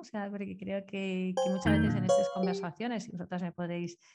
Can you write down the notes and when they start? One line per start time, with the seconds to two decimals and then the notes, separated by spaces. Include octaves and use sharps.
1.37 C5 G5 G#5
1.65 F2 D#3 A3 G6
1.87 A#2 D3
2.09 B4 C#5 F5
2.43 G4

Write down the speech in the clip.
O sea, porque creo que, muchas veces en estas conversaciones y vosotras me podéis